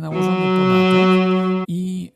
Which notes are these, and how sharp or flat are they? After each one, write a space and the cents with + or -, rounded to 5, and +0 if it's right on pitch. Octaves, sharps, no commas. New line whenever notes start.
F#3 +5